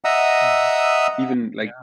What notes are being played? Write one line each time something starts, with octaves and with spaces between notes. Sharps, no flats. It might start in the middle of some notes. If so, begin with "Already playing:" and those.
D#5 E5 F#5 A#5 D#6 E6